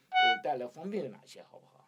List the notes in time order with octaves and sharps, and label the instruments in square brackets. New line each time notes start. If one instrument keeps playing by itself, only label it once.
[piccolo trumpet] F#5